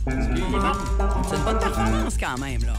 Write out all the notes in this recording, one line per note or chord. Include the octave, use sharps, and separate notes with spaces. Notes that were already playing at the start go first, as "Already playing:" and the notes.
C3
A2
B2
F#3
G3
G3
F#3
G3
A3
G3
A2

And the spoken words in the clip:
Dicky, il est bon. C'est une bonne performance quand même, là.